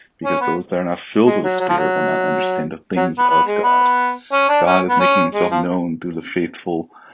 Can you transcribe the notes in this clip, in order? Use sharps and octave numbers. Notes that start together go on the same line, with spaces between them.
C#4
B3
G#3
F#3
F#3
F3
F#3
F#3
B3
B3
G#3
B3
C#4
D4
C#4
B3
C#4
G#3
F3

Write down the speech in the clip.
because those that are not filled with the Spirit will not understand the things of God. God is making himself known through the faithful